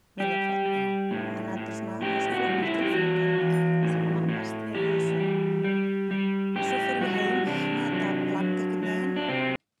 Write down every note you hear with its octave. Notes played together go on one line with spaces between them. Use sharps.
G3 G4
G3
A2
A2
A2 G4
F#4
G3
E4
G4
E3 F#4
E3
A2
A2
E3 G4
G3
G3
G3
A2 G4
G3 F#4
C3 D4
F#3
F#3
F#3
D4
C3 C4